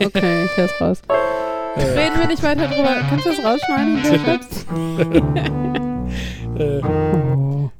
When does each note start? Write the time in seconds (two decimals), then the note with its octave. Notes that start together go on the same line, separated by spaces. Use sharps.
0.17 D5
1.10 E4 A4 C5 C#5
1.96 A4 F#5 B5
2.58 C#3
2.71 D5
2.84 B3
3.01 C#3
3.18 C5
3.30 G4
3.46 D5
3.63 F#5
3.77 A3
3.95 D3
4.10 D3
4.24 B3
4.68 E3
5.14 D2 C3
5.52 B3
5.94 B1
6.37 A#1
6.81 F2 D#3